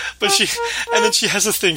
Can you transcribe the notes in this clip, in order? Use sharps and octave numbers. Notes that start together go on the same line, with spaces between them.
G4
A#4
A#4